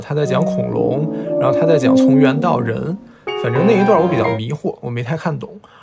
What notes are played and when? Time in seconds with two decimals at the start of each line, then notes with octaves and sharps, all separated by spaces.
0.24 F#3 D#5
0.70 D3 E3 G3 A3 C#4 D#4
1.26 C#4 D4 F4 D5
1.80 C4
2.32 D#3 E3 F#3 A#3
3.27 F#4 G#4 C#7 F7
3.55 B2 C4
3.77 G5
3.95 F#2 F4
4.09 E4 C#5
4.24 A#4 C7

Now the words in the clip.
他在讲恐龙，然后他在讲从猿到人，反正那一段我比较迷惑，我没太看懂。